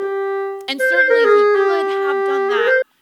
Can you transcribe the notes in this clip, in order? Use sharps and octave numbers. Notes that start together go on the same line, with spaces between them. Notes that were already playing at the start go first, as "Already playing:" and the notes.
Already playing: G4
C5
C5
A#4
G#4
G4
G#4
A#4
C5